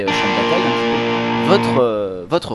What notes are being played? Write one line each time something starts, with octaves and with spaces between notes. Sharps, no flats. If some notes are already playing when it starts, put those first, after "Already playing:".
A#2 D4